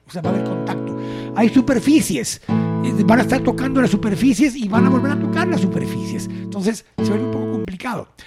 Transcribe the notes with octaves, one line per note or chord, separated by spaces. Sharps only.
B2 A3 C#4 E4
A2 E3 A3 E4
A2 F#3 A3 E4
A2 A3 E4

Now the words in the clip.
O sea, va a haber contacto. Hay superficies eh, van a estar tocando las superficies y van a volver a tocar las superficies. Entonces se vuelve un poco complicado.